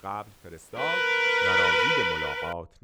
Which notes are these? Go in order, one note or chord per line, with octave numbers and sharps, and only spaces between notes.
A#4 B4